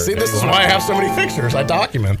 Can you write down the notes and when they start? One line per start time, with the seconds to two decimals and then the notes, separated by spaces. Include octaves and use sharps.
0.17 A2 C#5
0.33 C#5
0.40 F3
0.47 F5
0.63 A2 G5
0.78 A5
0.86 F3
0.93 G5
1.08 A2 G5
1.31 F3
1.53 A2 D5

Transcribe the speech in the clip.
See, this is why I have so many pictures. I document.